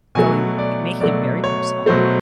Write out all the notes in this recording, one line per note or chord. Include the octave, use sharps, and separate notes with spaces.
B2 F#3 A3 G#5
D5
B2 F#3 A3 D5
C#5
B2 F#3 A3 C5